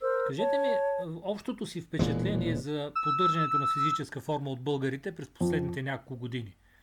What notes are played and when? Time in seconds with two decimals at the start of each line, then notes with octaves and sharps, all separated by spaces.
0.01 A#4 C5 E6
0.37 C#5 A5
1.99 E1 A#2 E3 G#3
2.95 E6
5.41 F2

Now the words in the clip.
Кажете ми общото си впечатление за поддържането на физическа форма от българите през последните няколко години.